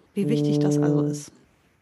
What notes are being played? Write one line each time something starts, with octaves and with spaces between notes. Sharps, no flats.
D3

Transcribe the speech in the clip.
Wie wichtig das also ist.